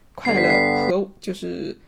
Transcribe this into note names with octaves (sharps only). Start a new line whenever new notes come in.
G2 D3 G3 B3 C7
B6
C7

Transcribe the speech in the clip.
快乐和就是